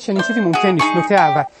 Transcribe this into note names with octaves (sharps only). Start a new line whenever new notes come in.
C5
F#4 G#4
D#4 G#4 C#6
G4